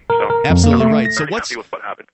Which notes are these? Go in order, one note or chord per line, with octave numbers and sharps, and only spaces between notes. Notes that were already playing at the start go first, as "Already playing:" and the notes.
A#4
A#4
F2
A#3
A3
A#6